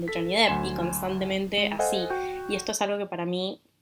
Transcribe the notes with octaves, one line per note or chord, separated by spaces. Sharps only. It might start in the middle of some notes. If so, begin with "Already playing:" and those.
A4 B6
D2 F#3 G#5 C6 E7
G#3
A4 C5 D#5 F5 F#5 G#5
F#4 G5 G6